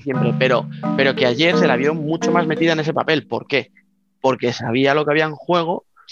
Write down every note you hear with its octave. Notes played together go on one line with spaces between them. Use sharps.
D3 F3 A3
F3 A3 D4
A4
F3 G#3 B3 D#4 A#4
G3 B3 D#4 A#4
B4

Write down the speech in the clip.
siempre, pero, pero que ayer se la vio mucho más metida en ese papel. ¿Por qué? Porque sabía lo que había en juego,